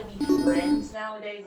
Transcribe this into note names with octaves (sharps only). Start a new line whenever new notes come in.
D4
F#4
D4
C5
D4